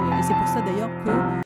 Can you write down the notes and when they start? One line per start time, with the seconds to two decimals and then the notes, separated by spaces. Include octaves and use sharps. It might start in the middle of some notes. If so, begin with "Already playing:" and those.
Already playing: F2 C3 F3 B5
0.12 A5
0.31 A5
1.08 C2 C3 F3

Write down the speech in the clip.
Et c'est pour ça d'ailleurs que